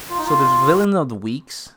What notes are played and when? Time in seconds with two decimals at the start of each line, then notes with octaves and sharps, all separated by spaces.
0.10 F4
0.18 D#4
0.26 F4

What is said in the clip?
so there's villain of the weeks.